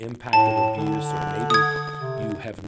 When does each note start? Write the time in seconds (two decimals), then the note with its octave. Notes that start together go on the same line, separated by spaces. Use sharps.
0.33 A2 A5
0.77 D3
1.50 D#6 G#6
2.00 C3